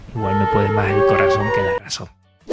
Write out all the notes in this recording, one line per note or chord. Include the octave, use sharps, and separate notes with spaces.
A4 A#4
G4 C#5
B4 A#5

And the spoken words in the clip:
Igual me puede más el corazón que la razón.